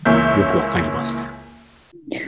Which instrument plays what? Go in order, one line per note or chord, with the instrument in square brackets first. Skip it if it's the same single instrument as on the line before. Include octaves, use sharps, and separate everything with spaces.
[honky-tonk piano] C#2 E3 A#3 C#5 E5 G6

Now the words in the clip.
よくわかりました。